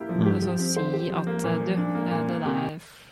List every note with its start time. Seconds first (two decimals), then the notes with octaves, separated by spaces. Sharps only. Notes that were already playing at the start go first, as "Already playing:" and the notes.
Already playing: A#3 E4 G4
0.09 F3
0.26 G4
0.42 F3
0.59 C4
0.76 C5
0.93 G4
1.10 F3
1.27 A#3
1.44 A#2
1.61 F3
1.78 D4
1.95 A#3
2.11 A#2
2.28 A#3
2.45 C3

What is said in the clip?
Mm. Så si at eh, du, eh, det der